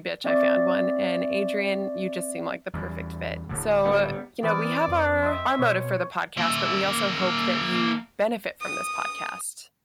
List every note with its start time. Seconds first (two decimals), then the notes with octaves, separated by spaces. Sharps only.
0.24 C4 D5 E5 C#6 D6 A6
2.73 E2 G3
3.49 D1 A2 D3
3.85 G3 B3
4.43 E3 B3 C4 A#4 D5
4.88 F2
5.22 D#5 E5 G5 C6
5.59 B2 C#5
6.38 A#3 E5
8.61 D#6